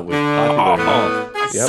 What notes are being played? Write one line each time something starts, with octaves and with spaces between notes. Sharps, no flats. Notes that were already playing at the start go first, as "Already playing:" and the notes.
D3
A2 B3
G#4